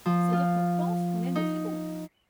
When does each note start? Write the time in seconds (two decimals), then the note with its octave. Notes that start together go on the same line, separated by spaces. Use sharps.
0.06 F3
0.33 F4
1.35 D#4